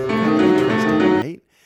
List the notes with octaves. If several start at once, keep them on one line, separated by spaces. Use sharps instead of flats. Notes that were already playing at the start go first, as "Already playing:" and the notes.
Already playing: C3
A3
D#3
F#3
C3
A3
D#3
F#3